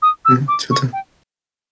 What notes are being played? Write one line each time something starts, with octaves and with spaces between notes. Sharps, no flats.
D#6
E6
D6
C#6
G5